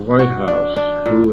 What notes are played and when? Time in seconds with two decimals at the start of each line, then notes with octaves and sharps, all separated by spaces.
0.19 F#4
0.48 D4
0.76 D4
1.06 A#2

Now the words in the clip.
White House who